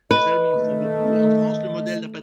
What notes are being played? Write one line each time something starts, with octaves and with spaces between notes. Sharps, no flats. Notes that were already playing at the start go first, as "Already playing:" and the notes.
B4 D#5
D#3 A3